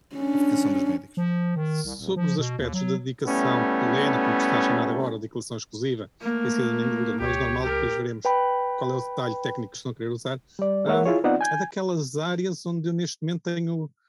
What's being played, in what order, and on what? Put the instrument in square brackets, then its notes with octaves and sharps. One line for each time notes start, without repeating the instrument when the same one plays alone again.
[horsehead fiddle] C#4 D4
[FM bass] F3
D#3
C2
D#1
F3
B2
D#2
F#3
[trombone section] A2 G3 A3 B3 C#4
[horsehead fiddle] A3 A#3
[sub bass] C#2 [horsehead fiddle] G4 C#5
[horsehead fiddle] G4 A#4
[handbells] B4 G5 B5
[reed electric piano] G3 D5
G#3 A#3 A#4 C#5 E5 F#5
E4 F4 G#4 C#5
B3 C4 D#4 F4 D5 F#5
G#5 G6 G#6